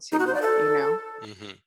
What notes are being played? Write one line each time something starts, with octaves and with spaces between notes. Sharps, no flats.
D#4
F#4
C5
D5
A4